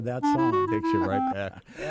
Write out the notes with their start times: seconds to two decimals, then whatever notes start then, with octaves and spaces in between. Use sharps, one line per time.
0.23 D4
0.38 E4
0.52 F#4
0.67 E4
0.83 E4
1.12 C4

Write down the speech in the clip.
that song. takes you right back.